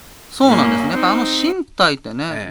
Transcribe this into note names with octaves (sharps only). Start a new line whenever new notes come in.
A#3 C#4
C4 D#4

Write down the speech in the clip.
そうなんですね。やっぱあの身体ってね、ええ。